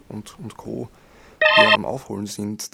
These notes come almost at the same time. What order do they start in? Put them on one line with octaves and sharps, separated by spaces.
D#5 A5 C6